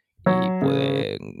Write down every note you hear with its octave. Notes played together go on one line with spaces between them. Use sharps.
F#3 C#5
C#3